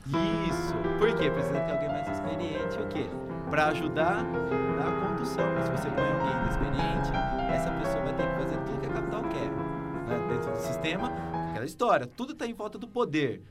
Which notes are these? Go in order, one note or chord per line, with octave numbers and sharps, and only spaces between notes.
E3 E4
E3
E2 F4
E2
E3 G4
E3 A#4
E2 C5
E2 C#5
E3 E5
E3 E5
G2 F5
G2 E5
E3 C#5
E3
C5
G2 A#4
G2
F2
C3
E3
F2
F2 F4
C3
E3 F4
F2
C2 A#4
C3 G#4
E3
C2 G#4
C2
C3
E3 C5
C2
C#2
C#3
C5
E3
A#5
C#2
C#2
C#3
E3 G#5
C#2
C2 G5
C3
F5
E3 E5
C2
C2 C#5
C3
E3 C5
C2
C#2 G4
C#3
E3 F4
C#2
C#2 E4
C#3
E3 E4
C#2
E3 F4
E3 G#4
E2 A#4
E2 C#5
E3 E5
E3
E2 G5
E2
E3 G#5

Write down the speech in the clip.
Isso. Por quê? Precisa ter alguém mais experiente, o quê? Para ajudar na condução. E se você põe alguém inexperiente, essa pessoa vai ter que fazer tudo que a capital quer né, dentro do sistema, Aquela história, tudo tá em volta do poder.